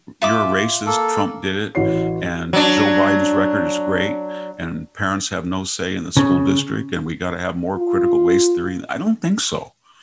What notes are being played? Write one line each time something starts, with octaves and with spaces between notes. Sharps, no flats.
F4 E5 D6
A#3 A4
A1 E3 F#4 C#5 C7
F#3 D4
C#3
F4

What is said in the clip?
you're a racist, Trump did it, and Joe Biden's record is great, and parents have no say in the school district, and we got to have more critical race theory? I don't think so.